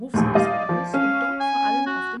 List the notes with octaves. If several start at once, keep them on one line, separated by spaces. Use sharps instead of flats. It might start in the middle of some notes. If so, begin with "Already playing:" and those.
A#1 D#2 A2
G3 D5 D#5 F5
F3
C#4 F5
G#5
F#4